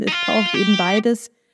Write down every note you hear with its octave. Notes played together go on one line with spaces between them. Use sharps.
D#4
F4
G4